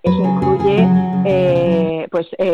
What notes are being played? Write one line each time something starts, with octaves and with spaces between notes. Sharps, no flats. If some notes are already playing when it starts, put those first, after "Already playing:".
F#3 B4
C#3 G#4
C#3 G#4
C#3 G#4
F#3 F#4
F#3
C#3
C#3
B2
F#3